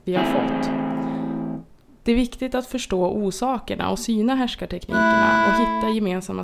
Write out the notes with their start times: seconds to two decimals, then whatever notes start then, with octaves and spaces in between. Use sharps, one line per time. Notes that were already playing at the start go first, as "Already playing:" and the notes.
0.16 E3 A3 C4 E4 G#4
4.93 A3 E4 F#6